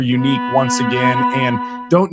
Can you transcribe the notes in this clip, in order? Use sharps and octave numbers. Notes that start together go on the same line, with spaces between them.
B3 B5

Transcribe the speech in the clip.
unique once again and don't